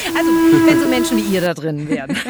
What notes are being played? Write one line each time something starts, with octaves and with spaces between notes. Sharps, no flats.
E4